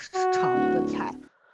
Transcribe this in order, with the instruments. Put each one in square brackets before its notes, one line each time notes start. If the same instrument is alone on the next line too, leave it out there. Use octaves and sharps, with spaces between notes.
[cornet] F#4
[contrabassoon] D1